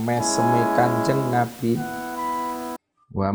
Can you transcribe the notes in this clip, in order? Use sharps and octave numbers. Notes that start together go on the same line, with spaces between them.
G#3 C#4 E4 G#5
B3 E4 F#5
B5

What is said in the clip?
meseme kanjeng nabi wa